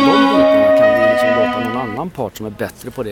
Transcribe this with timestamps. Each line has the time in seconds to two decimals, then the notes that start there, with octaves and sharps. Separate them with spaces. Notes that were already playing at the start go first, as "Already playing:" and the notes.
Already playing: C#4
0.10 B4
0.33 D#5
0.55 B3